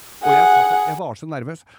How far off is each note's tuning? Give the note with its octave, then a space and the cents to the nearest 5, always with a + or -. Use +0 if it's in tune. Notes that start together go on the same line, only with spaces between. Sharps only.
G#4 +0 F#5 +0